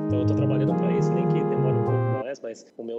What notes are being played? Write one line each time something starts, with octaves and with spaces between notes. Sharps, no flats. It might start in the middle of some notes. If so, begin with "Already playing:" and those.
Already playing: D#3 G#3 D#4
G#2
G#2
C3
C#3
F3 G3 A#3 F4 G#4
D#3
F3
D#3
C#3
A#2
A#2 C4 G4 C5